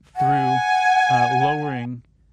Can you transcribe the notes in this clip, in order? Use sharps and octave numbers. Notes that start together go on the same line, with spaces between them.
F#5 G#5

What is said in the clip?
through uh, lowering